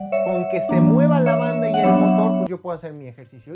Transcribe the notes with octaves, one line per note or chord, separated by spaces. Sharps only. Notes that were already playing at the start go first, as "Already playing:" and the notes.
Already playing: G3 D5 F#5
C#5 E5
E3 A#3 D4
C#5 E5
F#5
F#3 B3 D4 C#5 E5